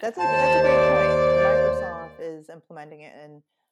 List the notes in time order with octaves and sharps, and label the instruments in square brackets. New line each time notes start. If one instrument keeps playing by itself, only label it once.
[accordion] D#2 C5 [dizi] A5
[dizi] D5